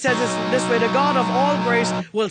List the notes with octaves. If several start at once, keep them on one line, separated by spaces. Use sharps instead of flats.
F#3 D#4